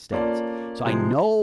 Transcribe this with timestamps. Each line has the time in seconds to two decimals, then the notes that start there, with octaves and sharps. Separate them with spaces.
0.12 A#3 C#4 F4 A4 D5
0.85 C3 F3 G#3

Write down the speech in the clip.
States. So I know